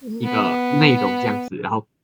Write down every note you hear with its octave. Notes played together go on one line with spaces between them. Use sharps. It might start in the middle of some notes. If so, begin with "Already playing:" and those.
B3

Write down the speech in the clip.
一个内容这样子，然后